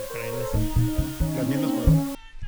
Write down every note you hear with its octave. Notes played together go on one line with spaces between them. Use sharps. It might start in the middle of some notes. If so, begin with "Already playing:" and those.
Already playing: C5 C#5
A#4
A4
A2 D#4
A#2
C#3
D#3 C#4
C4
A#3
D#3 C#4